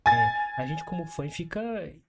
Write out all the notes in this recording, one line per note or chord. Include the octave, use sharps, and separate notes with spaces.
G#5 A6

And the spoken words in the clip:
É, a gente, como fã, fica.